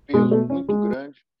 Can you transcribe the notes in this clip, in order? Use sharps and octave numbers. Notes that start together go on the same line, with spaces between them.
B2 G#3
A3
C#4
G#3